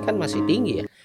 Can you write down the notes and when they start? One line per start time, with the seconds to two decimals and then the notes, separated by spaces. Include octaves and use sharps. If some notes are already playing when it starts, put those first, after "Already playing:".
Already playing: G#2 C#3
0.33 G#2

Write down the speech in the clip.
kan masih tinggi ya,